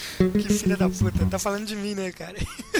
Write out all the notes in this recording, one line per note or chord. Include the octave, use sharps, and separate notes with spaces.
F#3
G#3
G#3
F#3
F#3
G#2
F2
F#2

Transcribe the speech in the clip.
Que filha da puta. Tá falando de mim, né, cara?